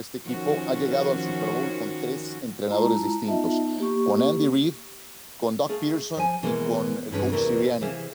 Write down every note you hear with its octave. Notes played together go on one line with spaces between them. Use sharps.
D#3 F3 C#4 F#4
G#3 E4 F4 A5 A#5
B3 D#4 F4 D#5 E5 A5
A#3 G4 C#6
A3 G#4 F5
F3 G#5
B2 E3 G#3 A#3
G2 D3 E3 G#3 C4 C#4
E2 C3 E3 A3 A#4
C3 E3 G#4 E5 F5